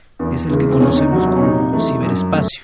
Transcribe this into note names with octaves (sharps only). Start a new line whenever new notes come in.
E2
C#3 E3 G#3
C4
E2 C#4
D#4
C3 F#3 F#4
C#4
C#4
C3 D#4
E3 A3
F#2
A3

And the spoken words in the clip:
es el que conocemos como ciberespacio.